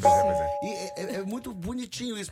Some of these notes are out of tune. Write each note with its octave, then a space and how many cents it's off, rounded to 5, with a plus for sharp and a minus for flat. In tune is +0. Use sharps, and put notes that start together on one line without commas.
D5 -35 G#5 +0